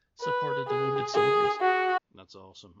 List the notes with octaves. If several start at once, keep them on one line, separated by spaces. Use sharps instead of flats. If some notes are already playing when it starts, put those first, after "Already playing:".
B4
G#4
G#4
F#4